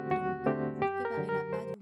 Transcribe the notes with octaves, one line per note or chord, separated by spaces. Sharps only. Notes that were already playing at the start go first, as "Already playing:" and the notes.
Already playing: D3 A3 C4 F#4 G4
D#2 F#4
D3 A3 C4 G4
F#2 G4
A#4
D3 F#3
A#4
C5